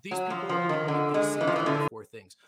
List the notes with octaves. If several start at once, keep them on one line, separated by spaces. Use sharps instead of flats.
F#3
F3
F3
D#3
D3
G#3
E3
F3
E3
D3